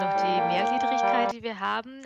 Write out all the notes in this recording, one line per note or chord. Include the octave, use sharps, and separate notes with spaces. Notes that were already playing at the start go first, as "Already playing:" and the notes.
Already playing: G3 G5
A2
A#3
A#3
A#3
G3